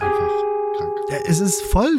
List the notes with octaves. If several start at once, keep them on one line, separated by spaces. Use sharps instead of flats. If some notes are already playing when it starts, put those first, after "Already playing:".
G4 G#4 G#5